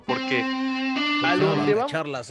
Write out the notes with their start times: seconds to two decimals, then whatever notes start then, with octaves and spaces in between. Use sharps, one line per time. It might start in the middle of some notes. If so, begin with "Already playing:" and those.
0.09 C4
0.96 D4
1.39 D#3
1.54 D3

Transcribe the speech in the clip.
Porque a dónde vamos.